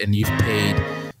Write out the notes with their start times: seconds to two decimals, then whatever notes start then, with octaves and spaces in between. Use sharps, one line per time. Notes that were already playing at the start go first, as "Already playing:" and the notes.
0.24 G#1 C#3 C4 A#5
0.57 D#3 A#3 C4 D#5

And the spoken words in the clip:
And you've paid